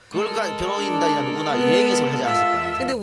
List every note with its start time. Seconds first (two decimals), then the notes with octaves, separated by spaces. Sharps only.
0.12 G#3 A4 A#4
0.77 D4
1.50 B3 B4
2.22 F4 E5 F5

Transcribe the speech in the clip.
그러니까 변호인단이나 누구나 예행 해석을 하지 않았을까라는 근데 생각.